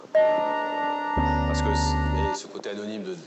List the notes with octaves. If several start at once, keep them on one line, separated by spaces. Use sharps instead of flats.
D4 D#5 A#5
D2 B3 C#4